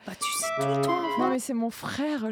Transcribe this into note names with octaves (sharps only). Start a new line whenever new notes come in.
D6
E5
C#3
C6
B5
F#4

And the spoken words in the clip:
Bah tu sais tout, toi, en fait. Non, mais c'est mon frère.